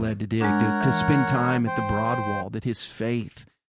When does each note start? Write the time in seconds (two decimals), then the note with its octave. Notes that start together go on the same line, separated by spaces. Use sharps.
0.41 G#3 D4 A#4 C#5 F#5
0.81 E3
1.67 C5 G5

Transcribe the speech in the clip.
led to dig, to, to spend time at the broad wall that his faith